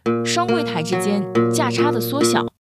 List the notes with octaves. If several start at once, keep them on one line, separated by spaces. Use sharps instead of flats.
A#2
A#3
F#3
A#2
A#2
A#2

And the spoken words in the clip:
双柜台之间价差的缩小。